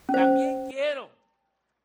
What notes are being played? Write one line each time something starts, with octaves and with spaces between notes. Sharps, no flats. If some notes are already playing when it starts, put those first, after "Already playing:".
C#4
C5
C#4